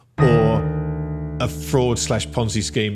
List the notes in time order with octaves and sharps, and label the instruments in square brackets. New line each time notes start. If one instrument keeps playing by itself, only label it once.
[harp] D2 D#3 D#6 A#6